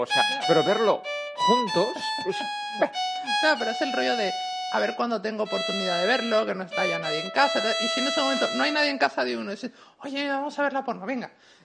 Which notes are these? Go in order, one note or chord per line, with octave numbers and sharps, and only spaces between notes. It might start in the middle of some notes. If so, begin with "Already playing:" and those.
G#5
F#5
D5
B5
A5
A5
G#5
F#5
G#5
F#5
E5
D5
E5
E5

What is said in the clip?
O sea, pero verlo juntos. pues, Pero es el rollo de a ver cuándo tengo oportunidad de verlo, que no está ya nadie en casa. Y si en ese momento no hay nadie en casa de uno, dices, oye, vamos a ver la porno, venga.